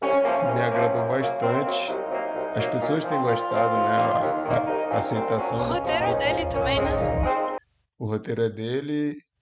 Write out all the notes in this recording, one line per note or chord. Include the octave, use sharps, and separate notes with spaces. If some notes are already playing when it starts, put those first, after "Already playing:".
C2 C#4
C3 F3 A#3 C#4
C2
C3 F3 A#3
F#2
C#3 F#3 A#3
F#2 C4
C#3 F#3 A#3
C2 D#4
C3 F#3 A#3
C2
C3 F#3 A#3
A#2
F3 C4
A#2 F4
F3 C4
D#2
D#3 A#3
D#2
D#3 A#3
C2 D#4
A#2 F#3 C4 C#4
C2 C4
A#2 F#3 C4 C#4
C#2
C#3 F3
D#4
C#2 C#4
C#3 F3
A#2 C#4
C#4
G#3 C4
D#4
A#2
G#3 C4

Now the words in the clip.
me agradou bastante. As pessoas têm gostado, né? A, a aceitação. O roteiro é dele também, né? O roteiro é dele,